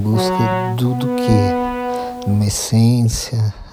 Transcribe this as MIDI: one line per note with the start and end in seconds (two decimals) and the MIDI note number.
0.13 0.70 54
0.85 2.40 59